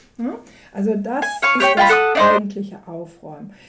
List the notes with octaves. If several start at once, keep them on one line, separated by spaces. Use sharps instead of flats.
G#5
C#5 F5 G#5 C#6
G4 C#5 G5
F4 G5 B5
A4 F#5 C#6 D#6
D4 D#4 C5